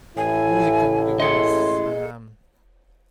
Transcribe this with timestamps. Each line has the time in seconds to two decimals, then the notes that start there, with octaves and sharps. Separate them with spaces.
0.17 A1 A2 E4 G#5
1.20 G#4 A4 D#5 C6